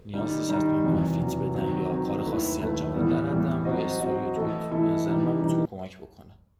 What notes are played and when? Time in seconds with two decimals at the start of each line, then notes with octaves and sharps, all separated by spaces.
0.13 D#3 G3 D#4
0.48 D#3 G3 D#4
0.84 E2 C3 F#3
1.19 E2 C3 F#3
1.54 D#3 F#3 C4
1.90 D#3 F#3 C4
2.25 D#2 D#3 A3 E4 B4
2.60 D#2 D#3 A3 E4 B4
2.94 A2 E3 G3 B3
3.30 A2 E3 G3 B3
3.65 F#3 C4 F#4 C5 D#5
4.00 F#3 C4 F#4 C5 D#5
4.36 E3 A3 E4 A4 D#5
4.71 E3 A3 E4 A4 D#5
5.06 E3 G3 D#4 G4
5.41 E3 G3 D#4 G4